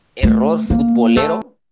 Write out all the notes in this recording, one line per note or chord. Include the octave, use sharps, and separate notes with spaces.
A3
A#3
A3